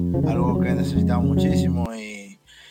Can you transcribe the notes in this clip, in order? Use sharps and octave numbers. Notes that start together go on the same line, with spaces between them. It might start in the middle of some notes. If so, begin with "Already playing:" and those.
Already playing: F2
C#3 F3
D#3
F3
F2
G#3
F#3
C#3
F2 G#3
C#3
F#3
F2